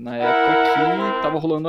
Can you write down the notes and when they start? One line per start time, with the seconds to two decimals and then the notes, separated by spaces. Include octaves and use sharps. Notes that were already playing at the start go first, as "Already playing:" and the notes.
0.20 E4 A#4 F#5
0.97 C4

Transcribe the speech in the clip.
na época que tava rolando